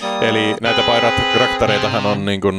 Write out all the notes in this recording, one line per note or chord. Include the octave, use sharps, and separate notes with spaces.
G3 A#3 D#6
C4 G#4 B4
C3